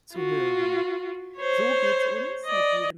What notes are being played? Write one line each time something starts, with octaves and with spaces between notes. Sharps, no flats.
F4 F#4
C5 C#5
D5 D#5